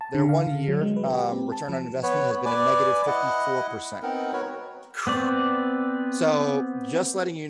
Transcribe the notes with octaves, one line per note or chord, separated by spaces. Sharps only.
A5
D3
F5
D3
F#3
G#3
B4
G4
C4
A5
F3
B3 B4 C#5
B4 D5 G#5 D6
E4 D#5 F#5
B3 C4 D#4 A#4
F#4 A#4 B4 C#5
B3 C4 D5